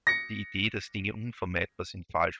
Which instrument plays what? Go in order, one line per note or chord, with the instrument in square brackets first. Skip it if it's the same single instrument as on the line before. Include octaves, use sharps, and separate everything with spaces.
[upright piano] A#6 C#7